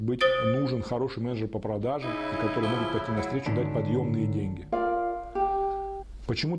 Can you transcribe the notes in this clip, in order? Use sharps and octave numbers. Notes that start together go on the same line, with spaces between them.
C5 D#6 A6 D7
C#3 D#4 E4
F3
F#3
G#2 D3 D#3 C#4 D4
F4 A#4 D5 F5
G4